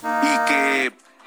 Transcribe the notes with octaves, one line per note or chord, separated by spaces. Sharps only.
A#3 D#4